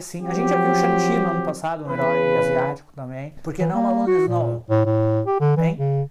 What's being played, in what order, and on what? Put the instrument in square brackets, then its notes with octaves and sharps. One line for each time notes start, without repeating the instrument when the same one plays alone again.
[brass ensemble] F3 F#3 C4 G4
E2 C#3 B4
[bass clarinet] E3
A#3
F#4
A#2
A2
A2
G4
D3
E3
C#3